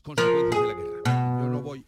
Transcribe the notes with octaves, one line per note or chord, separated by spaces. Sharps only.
F3 A#4
G#4
B2